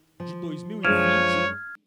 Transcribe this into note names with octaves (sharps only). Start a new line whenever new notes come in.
F3
F#2 F3 G#3 D4 C#5 F6 G#6